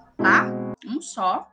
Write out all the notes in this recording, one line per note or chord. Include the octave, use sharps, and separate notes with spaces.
B2 G#3 C4 E4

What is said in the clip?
tá? Um só.